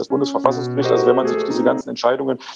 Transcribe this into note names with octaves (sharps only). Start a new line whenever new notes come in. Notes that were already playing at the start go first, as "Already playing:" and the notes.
C#4
B2
F#4 G4 A#4 C5 D#5
A3 G#4 A4
C4 D#4